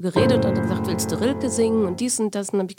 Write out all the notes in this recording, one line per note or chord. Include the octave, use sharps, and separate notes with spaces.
F#1 A2 C5